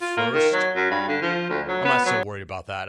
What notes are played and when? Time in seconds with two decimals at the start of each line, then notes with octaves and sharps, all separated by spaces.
0.01 F4
0.17 A#3
0.33 D#3
0.53 F#3
0.75 F#2
0.91 G2
1.08 D3
1.22 F3
1.50 D2
1.68 F#3
1.85 B3
2.06 F#3